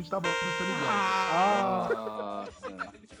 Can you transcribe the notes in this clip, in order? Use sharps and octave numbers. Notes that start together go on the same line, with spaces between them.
A#4 C5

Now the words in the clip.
gente tava dançando igual. Ah, Nossa.